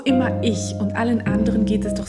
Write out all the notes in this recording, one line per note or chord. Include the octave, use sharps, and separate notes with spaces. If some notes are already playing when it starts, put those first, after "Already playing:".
G2 F3 D#4 C5 F5
D#5
D#5
D#5
C2 C3 G3 C4 D#4 C5
D#5